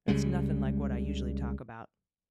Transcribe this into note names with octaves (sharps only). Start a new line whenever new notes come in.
C#2 C#3 G3 G#3